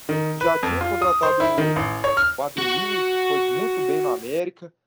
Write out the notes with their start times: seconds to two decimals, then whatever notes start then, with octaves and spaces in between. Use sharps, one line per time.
0.09 D#3
0.41 B4
0.63 F2
0.81 F4
1.02 D#6
1.23 C5
1.40 E4
1.58 D#3
1.76 A1
2.04 C#5
2.17 F6
2.58 F#4 F#5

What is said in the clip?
já tinha contratado o- o Ademir, que foi muito bem no América.